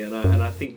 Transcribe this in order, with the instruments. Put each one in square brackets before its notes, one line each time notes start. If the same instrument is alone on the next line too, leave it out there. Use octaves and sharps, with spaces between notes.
[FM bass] F#2